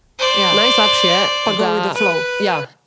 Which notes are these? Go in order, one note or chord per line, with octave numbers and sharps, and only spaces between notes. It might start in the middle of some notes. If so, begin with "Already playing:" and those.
C5 D5
B4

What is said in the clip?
Ja. Najslabše je, pa go with the flow. Ja,